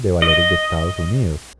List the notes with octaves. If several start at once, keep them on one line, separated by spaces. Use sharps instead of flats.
D#5